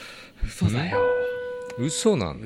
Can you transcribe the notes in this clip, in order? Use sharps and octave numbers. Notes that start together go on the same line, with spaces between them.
B4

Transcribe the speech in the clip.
嘘だよ。嘘なんだ。